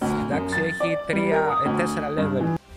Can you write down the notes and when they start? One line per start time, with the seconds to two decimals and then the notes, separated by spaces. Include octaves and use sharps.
0.01 D2
0.32 F#2
0.52 A6
0.80 D5
1.13 G3
1.32 A#4
1.48 D#6
1.65 D2
2.18 G2
2.40 E3